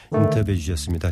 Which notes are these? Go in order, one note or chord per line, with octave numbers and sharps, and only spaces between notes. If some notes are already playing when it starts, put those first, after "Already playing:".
D3 D#3 A3
D2